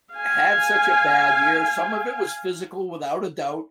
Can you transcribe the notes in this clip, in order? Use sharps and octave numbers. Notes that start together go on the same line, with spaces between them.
F5 G#5